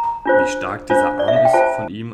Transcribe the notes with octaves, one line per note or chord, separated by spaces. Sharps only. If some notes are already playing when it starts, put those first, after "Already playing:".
Already playing: A#5
D4 F4 C5
D4 F4 C5
D5
E5
F5
G5
F4 C5 A5